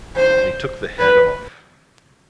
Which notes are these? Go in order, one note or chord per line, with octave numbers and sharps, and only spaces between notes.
C5
B4